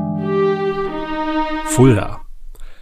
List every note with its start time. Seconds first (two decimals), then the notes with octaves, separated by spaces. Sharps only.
0.22 G4
0.93 D#4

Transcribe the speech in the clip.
Fulda.